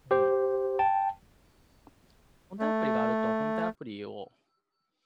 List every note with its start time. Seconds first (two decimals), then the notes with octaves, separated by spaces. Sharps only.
0.11 G4 C5
0.79 G5 A5
2.60 A3